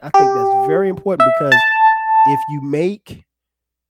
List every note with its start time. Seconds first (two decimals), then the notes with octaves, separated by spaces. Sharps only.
0.14 G4
1.20 E5
1.52 A5